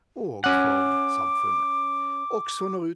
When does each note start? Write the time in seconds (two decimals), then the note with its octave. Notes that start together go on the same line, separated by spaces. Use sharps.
0.44 C#4 F#5 D6